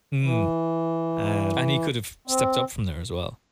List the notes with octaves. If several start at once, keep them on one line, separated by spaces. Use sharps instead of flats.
E3
C4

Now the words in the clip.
Mm. Um, And he could have stepped up from there as well.